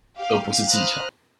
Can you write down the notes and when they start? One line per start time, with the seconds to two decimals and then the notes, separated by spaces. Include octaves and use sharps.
0.17 G4 F5
0.69 C5 A#5 B5 D#6 F6 F#6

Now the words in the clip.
而不是技巧。